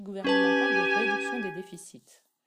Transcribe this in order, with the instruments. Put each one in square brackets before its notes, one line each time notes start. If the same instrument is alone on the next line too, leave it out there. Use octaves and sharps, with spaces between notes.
[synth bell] C#4 B4 A5 [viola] G4 G#5